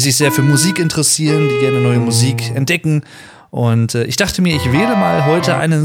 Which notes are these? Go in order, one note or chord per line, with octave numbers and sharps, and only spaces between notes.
D#4 B4 B5 F#6
G#4
A#2
F2 B4
D#5 E5 G5 A5 B5 C#6
C3 D4 E4 C5